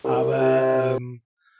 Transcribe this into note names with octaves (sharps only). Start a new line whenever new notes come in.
C2
C3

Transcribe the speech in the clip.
aber ähm,